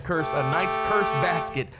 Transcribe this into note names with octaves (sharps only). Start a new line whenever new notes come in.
A3 G4